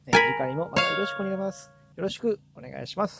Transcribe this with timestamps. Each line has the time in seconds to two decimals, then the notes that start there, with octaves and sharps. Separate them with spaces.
0.13 A#4 G#5 B5
0.76 C#5 F5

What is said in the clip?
えー、次回もまたよろしくお願いします。よろしくお願いします。